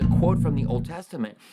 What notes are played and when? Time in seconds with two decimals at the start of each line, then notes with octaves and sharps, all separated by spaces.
0.01 D1 A#1